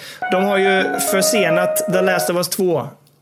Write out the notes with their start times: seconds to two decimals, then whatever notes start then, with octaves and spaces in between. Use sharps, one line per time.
0.22 F#5
0.36 F#5
0.50 F#5
0.65 F#5
0.79 C#4 G#4 C5 F#5
0.94 F5
1.07 D#5
1.22 D#5
1.35 F5
1.50 D#5
1.92 F#4 A#4 C#5 D#5
2.08 F#5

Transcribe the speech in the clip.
de har ju försenat The Last of Us 2.